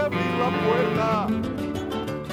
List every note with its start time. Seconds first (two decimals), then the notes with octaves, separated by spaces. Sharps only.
0.12 F3
0.33 C#3
0.54 D3
0.68 G#3
0.83 A3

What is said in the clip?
abrir la puerta,